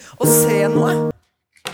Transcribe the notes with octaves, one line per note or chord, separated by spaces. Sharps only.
D#3 A#3
D#3 A#3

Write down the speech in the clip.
og se noe